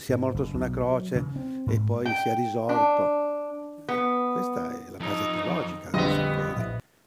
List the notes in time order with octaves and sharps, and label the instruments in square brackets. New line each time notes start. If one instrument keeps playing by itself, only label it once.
[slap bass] G#2
F#1
B1
F#3
C#3
C4
G#2
[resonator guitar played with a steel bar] G5
D4
B3
[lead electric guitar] F2 [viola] D#4
[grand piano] A#1 F2 F4 [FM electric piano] D3 [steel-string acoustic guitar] G3 [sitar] B3 D#5
[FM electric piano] A#1 E4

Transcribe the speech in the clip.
sia morto su una croce e poi sia risorto. Questa è la base teologica della nostra fede.